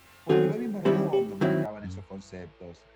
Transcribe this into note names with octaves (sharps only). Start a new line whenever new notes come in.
E2 D#3 F#3 C4 F#4 A4
F#2 D#3 G3 C4 E4 G4
G4
D#3 F#3 C4 E4 F#4